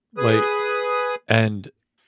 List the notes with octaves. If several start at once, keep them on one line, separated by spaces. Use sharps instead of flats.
G#4 B4 D#6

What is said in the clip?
like, and